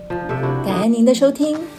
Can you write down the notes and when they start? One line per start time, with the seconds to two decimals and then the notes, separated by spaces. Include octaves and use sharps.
0.10 F3
0.29 C3 A4 E5
0.43 D4 E4 F#4
0.69 D3 F#3 D4 D#5